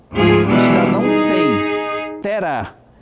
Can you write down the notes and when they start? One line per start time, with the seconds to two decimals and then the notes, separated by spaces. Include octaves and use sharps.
0.14 D2 G#2 F3 F4 G#4
0.46 B2 E3 G3 G#3 D4
1.00 D#4 G#4